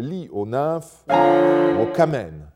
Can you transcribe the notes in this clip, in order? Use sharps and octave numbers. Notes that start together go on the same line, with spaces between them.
D3 F3 C#5 F5 G#5 A#5